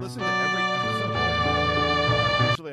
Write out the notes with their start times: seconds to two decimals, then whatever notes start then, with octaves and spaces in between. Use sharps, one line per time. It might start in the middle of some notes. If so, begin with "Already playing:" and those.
Already playing: B2
0.20 F#3 D5
0.52 F#3
0.83 A2
1.13 E2 D5
1.45 D3
1.77 D3
2.07 B1
2.39 B2